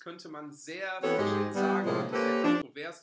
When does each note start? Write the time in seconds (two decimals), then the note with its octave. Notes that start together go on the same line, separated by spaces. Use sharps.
1.02 E3 B3 C4 F#4 A4 C#5
1.17 G#2 G#3 G4
1.55 G3 B3
1.85 A2 C3 F3 G#3 A#3
2.12 A#3 C#4 G4 A4 B4 C5
2.43 F3 D4